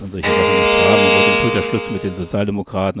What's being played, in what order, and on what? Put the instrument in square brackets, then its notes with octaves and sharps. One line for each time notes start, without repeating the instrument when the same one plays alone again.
[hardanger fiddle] G#3 A#3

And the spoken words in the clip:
und solche Sachen nicht zu haben. Man wollte den Schulterschluss mit den Sozialdemokraten